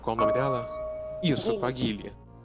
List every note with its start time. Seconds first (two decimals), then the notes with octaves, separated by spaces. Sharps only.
0.19 D#5 C#6